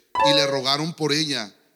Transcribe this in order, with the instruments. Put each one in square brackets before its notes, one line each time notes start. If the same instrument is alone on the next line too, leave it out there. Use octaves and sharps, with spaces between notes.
[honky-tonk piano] B5
[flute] C#5 [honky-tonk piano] A5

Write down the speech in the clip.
y le rogaron por ella.